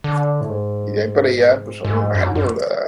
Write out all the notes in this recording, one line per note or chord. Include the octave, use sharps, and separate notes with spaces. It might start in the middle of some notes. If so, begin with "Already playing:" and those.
D3
A2
G#2
G#2
F#2
F#2